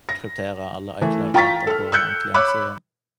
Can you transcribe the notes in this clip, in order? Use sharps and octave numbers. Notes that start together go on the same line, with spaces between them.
A#6
E3 A3
F4 G5 A#5 C#6 A6 B6
A4 F6
E6 F#6 G6 C#7
C#5 B5 D6 E6 F#6